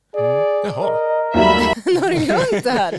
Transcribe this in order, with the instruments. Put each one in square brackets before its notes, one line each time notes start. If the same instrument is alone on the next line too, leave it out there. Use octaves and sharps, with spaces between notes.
[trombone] G#4 [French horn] D5
[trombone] A#4 [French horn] D#5
[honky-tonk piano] D#2 F#3 G3 [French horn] A3 [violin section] E5 B5